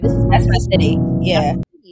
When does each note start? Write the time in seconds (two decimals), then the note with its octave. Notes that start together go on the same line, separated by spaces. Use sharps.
0.03 D1 G#1 A#2 C#4
0.74 F1 F#2 B2 E3